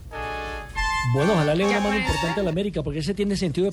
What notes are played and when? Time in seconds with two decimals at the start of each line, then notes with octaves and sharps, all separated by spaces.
0.12 D4 F#4 G#4 A4 D#5 G#5
0.75 A5 C6
1.18 D4 C#5 G5
1.61 G#3 C4 C#5 G5 G#5 C#6
2.03 C#4 A5 A#5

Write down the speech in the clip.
Bueno, ojalá le Ya una mano importante a la América, porque ese tiene sentido de